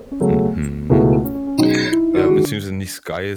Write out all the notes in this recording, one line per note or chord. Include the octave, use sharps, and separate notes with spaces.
C#4
C#3 F#3 A3 B3
C#2 B2 A3 E4 G#4
C#4
C#4
C#4
B2 F#3 C#4 D#4 G#4
E4
F#4
D#3 G#3 F#4